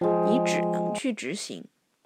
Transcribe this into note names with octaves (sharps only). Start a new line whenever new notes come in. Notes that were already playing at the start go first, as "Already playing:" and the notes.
F3 G#3 G5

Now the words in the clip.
你只能去执行。